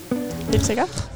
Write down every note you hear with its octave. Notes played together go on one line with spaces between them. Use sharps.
B3 D4
E2
D3 A3 C#4